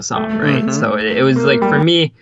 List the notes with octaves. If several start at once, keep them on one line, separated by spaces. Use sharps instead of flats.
A3
A#3
G3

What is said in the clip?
song, right? Mhm. So it, it was like for me,